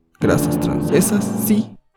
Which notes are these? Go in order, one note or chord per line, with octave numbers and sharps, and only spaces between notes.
E2 D3 F3 A3 D4
A2 G3 C4 G4 A#4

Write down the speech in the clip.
grasas trans. Esas sí